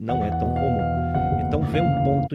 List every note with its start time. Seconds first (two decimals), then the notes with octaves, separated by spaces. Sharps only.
0.09 E2 F#5
0.26 E2
0.32 F#5
0.44 B2
0.56 F5
0.62 B2
0.79 E2 F5
0.97 B2
1.15 F#1 F#5
1.31 F#1
1.49 D2
1.68 E3
1.74 F5
1.85 C#3
1.97 F5
2.02 D2